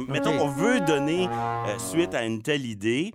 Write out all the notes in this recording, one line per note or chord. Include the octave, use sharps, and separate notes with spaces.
C#4
C#4
A#2
F#2